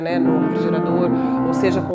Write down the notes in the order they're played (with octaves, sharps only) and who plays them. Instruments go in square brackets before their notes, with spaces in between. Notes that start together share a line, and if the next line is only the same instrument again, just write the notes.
[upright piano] C3 [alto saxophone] D#4
[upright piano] F3
[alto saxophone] D#4
[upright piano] A3
F3
F3
[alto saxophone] D4
[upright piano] C2 [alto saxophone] C4
[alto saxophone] A#3
[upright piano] C2 [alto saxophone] C4
[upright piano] C2
C2
G2
D#3